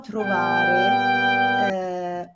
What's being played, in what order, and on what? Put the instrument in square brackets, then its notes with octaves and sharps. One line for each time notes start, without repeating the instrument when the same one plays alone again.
[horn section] A#2 G3 B3 G5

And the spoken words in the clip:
trovare eh,